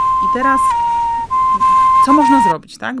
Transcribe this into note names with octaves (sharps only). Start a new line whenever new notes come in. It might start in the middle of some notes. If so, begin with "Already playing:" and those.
Already playing: C6
C6
A#5
C6
C6
C6
A#5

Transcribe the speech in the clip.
I teraz i, co można zrobić, tak?